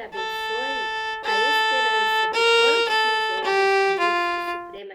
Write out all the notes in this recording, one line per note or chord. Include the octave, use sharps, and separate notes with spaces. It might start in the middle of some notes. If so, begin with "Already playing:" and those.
A4
A4
A#4
A4
G4
F4